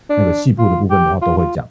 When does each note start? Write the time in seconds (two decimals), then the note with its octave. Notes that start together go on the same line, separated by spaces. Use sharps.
0.10 D4
0.58 F4
0.90 G4
1.22 F4
1.38 F4